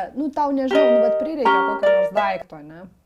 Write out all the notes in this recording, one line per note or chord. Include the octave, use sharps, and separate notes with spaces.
G4 A#4 D#5
C#4 G4 A#4 A#5
A#4 D5
E5